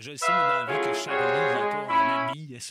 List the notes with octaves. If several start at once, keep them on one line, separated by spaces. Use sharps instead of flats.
B4 E5 F5
F#3 A3 C#4 E4 F4 G#4
G3 C4 F4 F#4 G#4 C#5
G#3
C#4 E4 B5